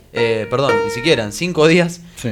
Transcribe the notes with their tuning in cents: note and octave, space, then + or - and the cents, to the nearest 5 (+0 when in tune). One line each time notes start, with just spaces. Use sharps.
A#4 +5
A#4 -15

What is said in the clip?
eh, perdón, ni siquiera en cinco días, Sí.